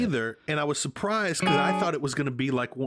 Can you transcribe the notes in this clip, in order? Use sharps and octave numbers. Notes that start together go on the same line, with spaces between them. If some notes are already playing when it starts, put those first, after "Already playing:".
F#3 D4 G#4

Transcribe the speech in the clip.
either, and I was surprised because I thought it was going to be like